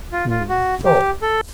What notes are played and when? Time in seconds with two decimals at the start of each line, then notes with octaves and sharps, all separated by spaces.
0.12 F4
0.30 F4
0.49 F#4
0.85 G4
1.22 A4